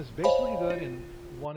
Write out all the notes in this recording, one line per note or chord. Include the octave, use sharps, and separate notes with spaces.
C5 C#5 D#5 F5 G#5 B5
F4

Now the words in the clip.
is basically good and one